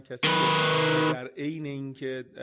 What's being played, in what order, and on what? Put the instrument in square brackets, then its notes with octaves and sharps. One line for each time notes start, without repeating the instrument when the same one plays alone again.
[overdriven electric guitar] D#3 B4